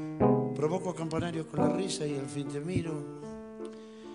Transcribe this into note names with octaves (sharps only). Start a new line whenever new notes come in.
C3 G#3 B3
F#3 B3 D4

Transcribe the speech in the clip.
Provoco campanarios con la risa y al fin te miro